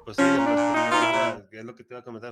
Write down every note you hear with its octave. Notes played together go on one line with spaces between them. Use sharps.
F3 C#4
A#2
D4
A#2
A#2 D#4
A#2 F4
E4
A#2